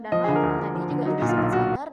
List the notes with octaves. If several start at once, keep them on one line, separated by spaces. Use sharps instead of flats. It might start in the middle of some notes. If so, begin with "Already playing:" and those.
F3 D#5
D3 G#4
A#4
D2 G#4
D2
F3
D3
F#3 D#4
A#2
F4
B1
F#4